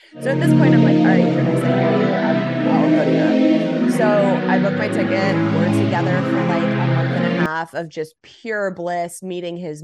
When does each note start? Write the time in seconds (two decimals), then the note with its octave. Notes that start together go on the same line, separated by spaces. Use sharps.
0.10 C#3 F3 A#3 D#4
1.24 C3 E3 G3 B3 E4
2.38 E3 A3 C4 D#4
3.51 D#3 F#3 B3
4.65 A2 E3 G#3 C#4
5.79 C3 E3 G#3 C4
6.92 F3 A#3 C#4 F4